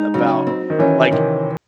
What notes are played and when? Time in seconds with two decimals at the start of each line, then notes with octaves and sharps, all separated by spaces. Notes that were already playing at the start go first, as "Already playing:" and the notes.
Already playing: G#3 D#4
0.14 C#3 F#3
0.47 C4
0.70 D#3
0.79 E3 C#4
1.11 C3 D#3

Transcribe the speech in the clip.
about like